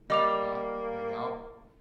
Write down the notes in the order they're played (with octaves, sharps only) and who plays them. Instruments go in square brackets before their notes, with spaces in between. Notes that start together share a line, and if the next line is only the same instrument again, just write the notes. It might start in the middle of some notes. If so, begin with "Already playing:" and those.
[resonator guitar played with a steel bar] G3 [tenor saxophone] A#3 [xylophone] D#5 D6 F7